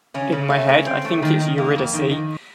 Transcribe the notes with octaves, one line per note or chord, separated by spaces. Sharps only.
C#3 C#4
C#3
A3
C#3
C4
A3
D#3
D#3
A#3
F2
D#3
D#3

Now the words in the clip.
in my head. I think it's Eurydice.